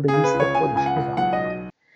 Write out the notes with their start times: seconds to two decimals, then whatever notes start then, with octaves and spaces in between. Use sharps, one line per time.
0.08 G#4
0.13 C#3
0.24 B4
0.34 C#2
0.40 C#5
0.55 C#3 G#5
0.75 C#2 G#5
0.86 F#5
0.96 C#2
1.17 B1 F#5
1.33 B2 D#5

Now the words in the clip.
به لیست خودش اضافه می‌کنه.